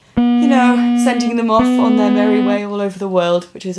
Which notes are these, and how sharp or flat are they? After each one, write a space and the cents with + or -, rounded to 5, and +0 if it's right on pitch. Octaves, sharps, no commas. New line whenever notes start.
B3 -45
B3 +25